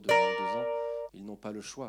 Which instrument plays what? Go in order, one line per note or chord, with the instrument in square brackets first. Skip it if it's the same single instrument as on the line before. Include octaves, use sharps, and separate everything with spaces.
[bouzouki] A#4 D5